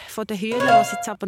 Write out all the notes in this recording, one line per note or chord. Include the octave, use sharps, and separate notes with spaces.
B4
C#5
F5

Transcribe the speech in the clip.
von den Hühnern, die es jetzt aber